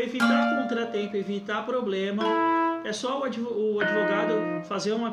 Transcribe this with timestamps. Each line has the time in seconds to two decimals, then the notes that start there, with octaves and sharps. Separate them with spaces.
0.20 A#3 D5 F5 D6
2.21 E4 A4 A5
3.81 F3 D#4 D#5 F#6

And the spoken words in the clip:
evitar contratempo, evitar problema, é só o advogado fazer uma